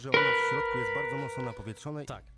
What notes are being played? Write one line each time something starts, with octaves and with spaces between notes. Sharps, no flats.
A#4 B4